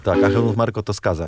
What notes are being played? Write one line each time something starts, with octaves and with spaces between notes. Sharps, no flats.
B3 D4 G4 B4